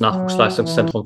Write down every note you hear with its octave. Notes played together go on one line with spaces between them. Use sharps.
F#3
E3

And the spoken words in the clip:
Nachwuchsleistungszentrum